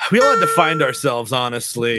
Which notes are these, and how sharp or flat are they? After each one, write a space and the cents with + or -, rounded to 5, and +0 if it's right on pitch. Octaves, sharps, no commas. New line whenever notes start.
A#4 -45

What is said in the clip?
We all had to find ourselves, honestly.